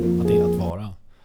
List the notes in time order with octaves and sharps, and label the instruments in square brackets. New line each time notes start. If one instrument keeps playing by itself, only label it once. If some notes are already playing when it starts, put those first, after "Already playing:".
Already playing: [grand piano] F2 F3 A#3
G#4